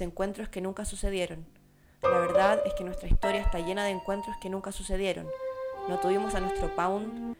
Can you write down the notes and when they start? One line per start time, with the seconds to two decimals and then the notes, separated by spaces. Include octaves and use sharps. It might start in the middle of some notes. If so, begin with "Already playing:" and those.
2.03 B4 C5 D6 D#6
2.35 D5
3.23 E5 A#5
5.24 C5
5.78 G4
7.00 A#3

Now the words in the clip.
encuentros que nunca sucedieron. La verdad es que nuestra historia está llena de encuentros que nunca sucedieron. No tuvimos a nuestro Pound